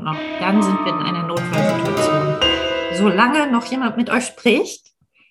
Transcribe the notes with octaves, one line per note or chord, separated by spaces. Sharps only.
D#4 D#5 E5
D4 A4 A#5 C6 D6 D#6
F3
G#3 C#4
E4
G2 G4
D#4 F#4 A4
E4 B4 C5 F7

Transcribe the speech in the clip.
noch. Dann sind wir in einer Notfallsituation. Solange noch jemand mit euch spricht,